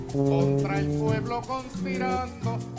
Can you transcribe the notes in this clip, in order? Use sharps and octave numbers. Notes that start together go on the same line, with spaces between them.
C#3
D3
F#3